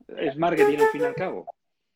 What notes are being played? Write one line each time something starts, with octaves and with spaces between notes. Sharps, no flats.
G#4
A4
B4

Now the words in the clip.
Es marketing al fin y al cabo.